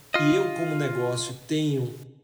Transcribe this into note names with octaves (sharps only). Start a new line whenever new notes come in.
F4 D#5